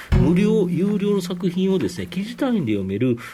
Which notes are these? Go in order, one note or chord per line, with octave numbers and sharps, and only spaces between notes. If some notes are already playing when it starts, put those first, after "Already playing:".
F3 F#3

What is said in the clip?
無料、有料の作品をですね記事単位で読める